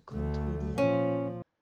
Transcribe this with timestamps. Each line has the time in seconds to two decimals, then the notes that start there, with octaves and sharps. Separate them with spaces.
0.12 D2 A3
0.78 A#2 F3 C#4